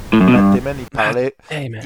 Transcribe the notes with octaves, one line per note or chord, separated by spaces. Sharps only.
A2
F#2
B2
G2